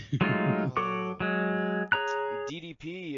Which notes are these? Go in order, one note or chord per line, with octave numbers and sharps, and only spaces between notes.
F#3 G#3 A3 D#4 F4
F#3 A4 C#6 D6
F#3 G#3
G#4 C#5 A#5 F#6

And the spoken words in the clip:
uh, DDP